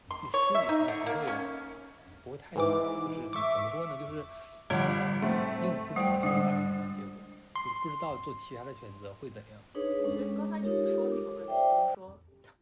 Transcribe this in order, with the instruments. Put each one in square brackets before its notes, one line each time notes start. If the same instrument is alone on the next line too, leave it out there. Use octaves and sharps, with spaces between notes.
[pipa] C6
C#5
E5
D#4
D3
A#3
C#4
[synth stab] G#2 E3 D6
E5 C#6 D6
[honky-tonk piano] G1 F#5 [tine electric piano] A2 F3 G3 [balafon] C#5
[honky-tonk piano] A3 C4 [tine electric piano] C6
[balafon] G3 G5 [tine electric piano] C5 F#5
[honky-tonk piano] D3 [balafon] G3 G#3
[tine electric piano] C6
[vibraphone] D4 D#4 G#4 B4 C#5
G#3 C#4 D4 A4
G#3
D#4 F4 G4 A4 A#4 C#5
D6
C5 D5 E5 G5